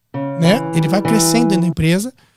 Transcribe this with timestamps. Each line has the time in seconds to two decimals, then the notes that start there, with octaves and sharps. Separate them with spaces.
0.14 C#3
0.44 E3
0.75 G3
1.05 E3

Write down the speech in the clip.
né? Ele vai crescendo dentro da empresa